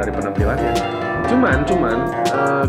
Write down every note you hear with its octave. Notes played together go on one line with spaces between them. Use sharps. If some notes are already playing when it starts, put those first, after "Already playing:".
Already playing: D3 G3
G2
G2
A#2 E5
F5
E5
G3 F5
E5
G3 D5
C#3 G4
A3
F3
A#3
A#2
A#3 G4